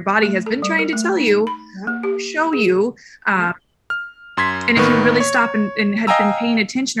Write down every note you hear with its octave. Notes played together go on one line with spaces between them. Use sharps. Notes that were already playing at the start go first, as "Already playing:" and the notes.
A3
A4
G3
A#4
A3
D#4
B5
A#3
G4
G#4
F6
F#2 C6 G#6 B6
A1 D#3 A#3 B3 B4 C#6
C#5
D#5 F5 G5 G#5 A#5 E6